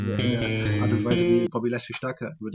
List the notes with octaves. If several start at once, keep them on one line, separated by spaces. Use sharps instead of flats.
B2
A2
G#2
F3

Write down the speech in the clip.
in, der, in, mhm. der, Art und Weise, wie Bobby Lashley stark wird.